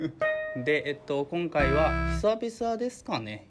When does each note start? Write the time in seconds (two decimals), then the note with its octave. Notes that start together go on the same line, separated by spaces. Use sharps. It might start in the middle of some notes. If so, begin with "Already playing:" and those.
0.22 D#5
1.60 C2 E3 E4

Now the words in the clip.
でえっと今回は久々ですかね。